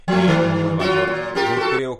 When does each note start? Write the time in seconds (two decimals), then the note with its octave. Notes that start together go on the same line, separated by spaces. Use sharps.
0.08 F3 A3
0.28 D#3
0.80 F#3 F4 F#4
1.07 A#2
1.35 F4 G4 A#4
1.57 F#4 A4